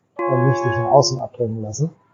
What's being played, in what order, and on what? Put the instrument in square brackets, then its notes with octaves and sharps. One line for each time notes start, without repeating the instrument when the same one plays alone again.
[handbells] F4 [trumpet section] C#5 G#5